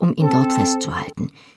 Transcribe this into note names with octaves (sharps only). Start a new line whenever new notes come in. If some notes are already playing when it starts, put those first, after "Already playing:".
C4 A4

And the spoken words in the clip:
um ihn dort festzuhalten.